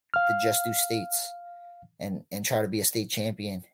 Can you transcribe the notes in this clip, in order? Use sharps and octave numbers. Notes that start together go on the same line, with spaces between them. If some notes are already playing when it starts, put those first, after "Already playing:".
F5 F6